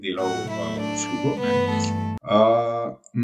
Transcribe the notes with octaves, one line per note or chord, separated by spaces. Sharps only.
A2 F#3 A3 F#4 F#5
E4 E5
D4 D5
G2 E3 A3 B3 B4
A3 A4